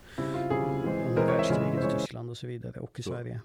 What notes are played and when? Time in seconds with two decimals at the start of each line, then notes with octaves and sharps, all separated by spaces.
0.18 C#3 G3 C4 E4
0.34 F4
0.50 C#3 G3 C4 G#4
0.84 E3 G#3 C4
1.16 E3 G#3 C4 A#4
1.28 C#5
1.39 E5
1.50 C#3 E3 G#3 C#4
1.77 C5
1.82 C#3 E3 G#3 C#4 C#5